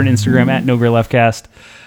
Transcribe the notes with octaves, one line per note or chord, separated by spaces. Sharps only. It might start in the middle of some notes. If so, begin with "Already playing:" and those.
Already playing: G#2
F3 A#3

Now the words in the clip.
and Instagram at No Beer Leftcast.